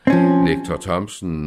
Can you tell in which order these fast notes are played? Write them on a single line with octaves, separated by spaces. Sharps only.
C4 C#4 F3